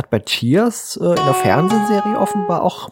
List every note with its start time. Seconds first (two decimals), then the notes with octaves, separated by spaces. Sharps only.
1.16 F#4
1.70 G#4